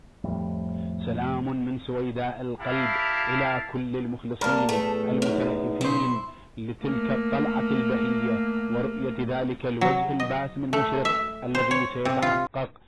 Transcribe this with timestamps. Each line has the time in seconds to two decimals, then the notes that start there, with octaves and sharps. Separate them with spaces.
0.24 F2 A2 G3
2.59 E4 G4 A#4 F5 A5
4.41 G3 A#3 A#4 A5
4.69 E2 A2 A3
5.22 F#2 D#4
5.81 B1 E4 C5
6.81 A3 A#3
9.81 F#3
10.20 D#5
10.73 A3
11.05 E5
11.55 C5
11.71 C#5
12.05 C3
12.22 F4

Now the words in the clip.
سلام من سويداء القلب إلى كل المخلصين المتلهفين لتلك الطلعة البهية ورؤية ذلك الوجه الباسم المشرق الذي سيتحقق